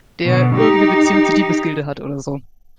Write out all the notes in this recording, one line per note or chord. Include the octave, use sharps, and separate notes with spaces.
B2 D3
D#4 G4